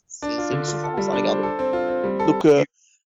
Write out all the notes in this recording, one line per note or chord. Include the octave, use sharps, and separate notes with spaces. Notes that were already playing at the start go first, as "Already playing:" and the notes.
D4
F4
D3
F4
A4
G3
D4
C5
A4
C4
F4
C4
G3
A4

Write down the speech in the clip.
C'est, une souffrance à regarder. Donc, euh,